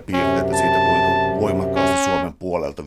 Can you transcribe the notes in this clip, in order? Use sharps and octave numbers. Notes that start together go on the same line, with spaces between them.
F#2 C3 C#4
A5
C#4